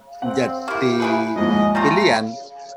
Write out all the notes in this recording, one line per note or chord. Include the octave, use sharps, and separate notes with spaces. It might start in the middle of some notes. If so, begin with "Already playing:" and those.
C4 F#5
A#3 E4 G4
E4 G#4 B4
D#2 G#2 F3 D#5 G#5
G3 A3 F4 A#5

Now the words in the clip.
menjadi pilihan